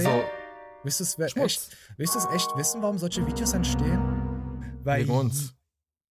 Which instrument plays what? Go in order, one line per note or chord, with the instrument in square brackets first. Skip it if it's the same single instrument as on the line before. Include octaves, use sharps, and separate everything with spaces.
[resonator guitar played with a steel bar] D#4 F#4 G4 D5 D#5 F5
[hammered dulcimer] D#3 G#3 F#4 [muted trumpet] C#6
[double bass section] F#1 C2 A#3 B3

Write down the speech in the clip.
also, willst du es echt, willst du echt wissen, warum solche Videos entstehen? Weil wegen uns.